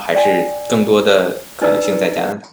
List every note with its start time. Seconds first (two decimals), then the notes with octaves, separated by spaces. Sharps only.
0.15 D5 G5 G#5
1.61 D4 D#4 B4 D5 A#5 E6